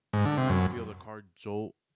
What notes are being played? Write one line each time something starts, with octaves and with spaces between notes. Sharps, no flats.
G#2
D3
C3
F#2